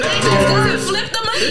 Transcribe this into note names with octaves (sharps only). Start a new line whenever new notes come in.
D#3
B2
C3
G3
C3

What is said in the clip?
That makes That's it because he worse. flipped the money.